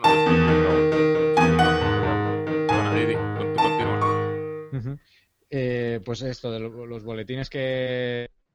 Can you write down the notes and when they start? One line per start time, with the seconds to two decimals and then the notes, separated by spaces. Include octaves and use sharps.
0.04 D#3 A5
0.26 E2
0.48 D#3
0.70 D#3
0.92 D#3
1.15 D#3
1.37 E2 G#5
1.59 D#3 F#5
1.81 G#2
2.03 G#2
2.25 D#3
2.47 D#3
2.69 G#2 G#5
2.92 D#3
3.14 G#2
3.36 D#3
3.57 D#3 A5
3.80 G#2
4.01 D#3 C#6